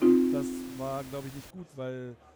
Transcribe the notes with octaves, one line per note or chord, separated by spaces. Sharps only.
C4 D#4 F4